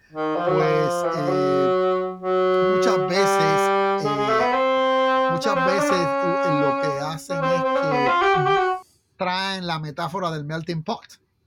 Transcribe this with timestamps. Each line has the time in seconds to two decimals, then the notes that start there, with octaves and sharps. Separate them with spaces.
0.12 D#3
0.36 F3
0.48 F#3
0.60 F3
1.04 E3
1.16 F3
1.28 F#3
2.20 F#3
3.13 G3
4.05 G#3
4.17 G#3
4.29 A3
4.40 B3
4.52 C4
5.44 C#4
5.56 C4
5.68 C#4
5.79 D4
5.90 C#4
7.29 C#4
7.42 C4
7.52 C4
7.64 C4
7.76 C#4
7.92 B3
8.07 F4
8.22 G4
8.34 F#4
8.46 G4
8.57 F#4